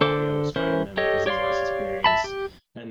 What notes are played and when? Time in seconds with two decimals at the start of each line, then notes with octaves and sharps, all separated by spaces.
0.01 D3 A4 C5 D6
0.56 E3 C#4 A#4 C5
0.97 G4 A4 C#5 D#5
1.26 G4 C#5 D5 F5 C6
2.04 E5 A5 B5
2.24 G4